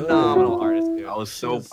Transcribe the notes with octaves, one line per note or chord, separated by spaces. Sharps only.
E4
F4
F#4
F4
E4